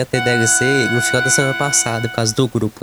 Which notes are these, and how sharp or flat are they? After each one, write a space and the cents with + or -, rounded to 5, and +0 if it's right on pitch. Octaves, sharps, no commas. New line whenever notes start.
E4 +35 F#5 +0